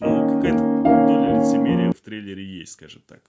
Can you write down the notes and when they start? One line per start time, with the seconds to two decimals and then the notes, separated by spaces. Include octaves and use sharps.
0.02 D#3 A#3 C#4 D#5
0.43 D#3 A#3 C#4
0.85 D#3 A#3 C#4 F5
1.26 D#3 A#3 C#4
1.68 F3 A#3 C#4